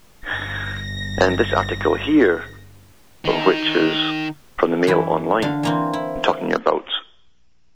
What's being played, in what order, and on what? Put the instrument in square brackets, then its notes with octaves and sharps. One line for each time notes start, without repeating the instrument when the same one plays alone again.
[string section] G1 A#6
[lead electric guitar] D#3 D#4
[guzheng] F#2 E3 E4
D3 F5
E3 A#3 C4
E4